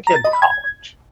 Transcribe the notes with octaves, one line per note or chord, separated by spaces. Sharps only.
A#5
A6
D#5
B5
G#6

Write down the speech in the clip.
kid in college